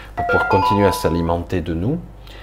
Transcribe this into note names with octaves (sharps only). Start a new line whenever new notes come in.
F5
B4
F#5
A5
B5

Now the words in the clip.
pour pouvoir continuer à s'alimenter de nous,